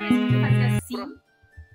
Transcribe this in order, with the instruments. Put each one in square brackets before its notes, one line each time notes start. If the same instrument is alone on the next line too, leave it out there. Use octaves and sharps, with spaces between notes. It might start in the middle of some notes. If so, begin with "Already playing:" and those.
Already playing: [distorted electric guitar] G#3
[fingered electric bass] B3
B2
B2